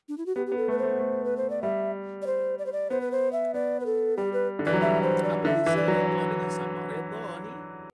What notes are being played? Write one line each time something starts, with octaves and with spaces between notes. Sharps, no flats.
D4
E4
F#4
B3 G4
G4
B3
A4
A3
B4
A3 C5
B3
A3
B4
C5
D5
G3 E5
D5
C5
D5
C5
D5
B3 C5
B4
C5
E5
B3 D5
B4
A4
G3 G4
B4
D3
E3 D5
F#3
G3 E5
C5
D5
D3 E5
E3
D5
F#3